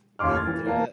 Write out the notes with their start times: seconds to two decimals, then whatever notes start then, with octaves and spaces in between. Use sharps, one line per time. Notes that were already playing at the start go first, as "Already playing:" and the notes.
0.19 D#2 C#4 C6 D6 F6
0.33 F6 G#6 A6
0.47 E3
0.66 E3 A#3 B3 A5